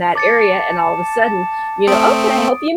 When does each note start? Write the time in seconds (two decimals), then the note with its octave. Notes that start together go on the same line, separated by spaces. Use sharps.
0.15 A5 D6 A6 C#7
1.88 A3 C4 D#6 D7